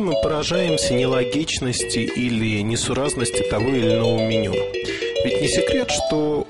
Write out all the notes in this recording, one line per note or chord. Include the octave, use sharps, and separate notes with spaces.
C#5 E5
B4 D5
A#4 C#5
C#5
B4
A#4
G4 B4
F#4 A#4
F#4 A#4
E4 G4
F#4
F#4 A#4
G4 B4
F#4
G4
A#4
B4
A#4 C#5
B4 D5
C#5 E5
A#4 C#5
G4 B4
F#4 A#4
E4 G4
F#4 A#4
A#4 C#5
G4 B4
F#4 A#4
C#5
G4 B4
A#4 C#5
D5 F#5
E5 G5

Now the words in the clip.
мы поражаемся нелогичности или несуразности того или иного меню. Ведь не секрет, что